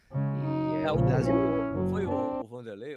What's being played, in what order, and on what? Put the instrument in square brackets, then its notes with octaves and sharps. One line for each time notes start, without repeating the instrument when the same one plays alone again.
[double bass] C#3 G#3
D#4
A#1 C#3
C#4 E4
F#1 F#3
C4 D4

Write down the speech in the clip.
E é, é, o, Brasil. O, não foi o, o Vanderlei?